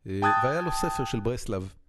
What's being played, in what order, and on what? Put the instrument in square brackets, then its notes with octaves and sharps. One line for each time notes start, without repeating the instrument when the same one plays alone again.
[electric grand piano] G5 A5 D#6 F#6 G#6 A6